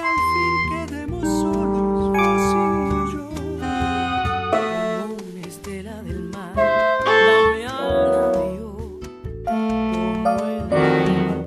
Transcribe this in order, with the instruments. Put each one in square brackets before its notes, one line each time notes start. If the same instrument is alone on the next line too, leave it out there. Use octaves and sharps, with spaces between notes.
[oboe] C6
[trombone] G3 [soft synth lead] D#4
[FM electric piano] G#5 D6 [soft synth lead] C#7
[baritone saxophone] C4 [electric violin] F#5 D#6
[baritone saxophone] A3 [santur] E5
[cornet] C5 [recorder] E5
[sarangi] A4 [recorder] C#6
[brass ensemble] F#3 A#3 B3 E4 C#5
[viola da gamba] A3 [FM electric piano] F5
[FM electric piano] D5 F5 D#6
[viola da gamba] F2 D#3 F#4 [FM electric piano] D5
[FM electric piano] F#3